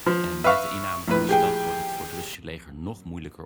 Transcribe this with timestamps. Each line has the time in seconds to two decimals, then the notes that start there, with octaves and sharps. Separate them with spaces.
0.06 F3
0.44 B4 E5 F5 C#6
1.08 A#1 A2 B4
1.29 G4 G#4 G5